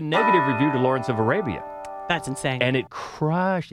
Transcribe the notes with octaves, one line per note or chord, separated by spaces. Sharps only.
G3 D4 D#5 E5